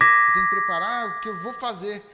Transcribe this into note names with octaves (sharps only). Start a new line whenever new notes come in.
D6 G#6 A#6 B6